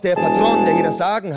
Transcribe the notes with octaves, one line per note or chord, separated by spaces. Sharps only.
E1 G#4 A5